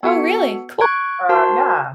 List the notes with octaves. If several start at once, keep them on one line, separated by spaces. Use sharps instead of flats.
B3 F#4 A4 C#7
C#6 F#6 G#6 D7
F#4 A#4 C5 A5 C6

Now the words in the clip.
Oh, really? Cool. Uh, yeah.